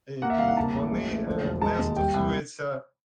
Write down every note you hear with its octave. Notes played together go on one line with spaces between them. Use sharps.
A#3 F#5
E5
C2 F5
F#5
A#3 A5
A1
G#3
A1
F3
E1
G#3 A5
D#2
G3 G5
C2